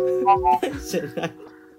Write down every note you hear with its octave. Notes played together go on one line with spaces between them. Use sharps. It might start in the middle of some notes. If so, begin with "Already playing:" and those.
Already playing: F#4 C5
G5 B5
F#5 A5